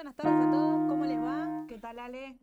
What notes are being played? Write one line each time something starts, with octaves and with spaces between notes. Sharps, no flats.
D#3 D#4 F4